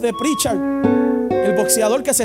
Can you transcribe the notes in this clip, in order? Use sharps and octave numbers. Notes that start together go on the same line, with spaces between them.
C#6
C#4
B3 A4
F#4 C5